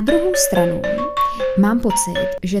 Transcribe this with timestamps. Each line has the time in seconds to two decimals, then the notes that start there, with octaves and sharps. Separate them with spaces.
0.08 D5
0.34 C#5
0.55 C5
0.84 D5
0.98 C#6
1.17 C#6
1.40 C5
1.90 A#5
2.15 C#5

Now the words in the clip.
druhou stranu mám pocit, že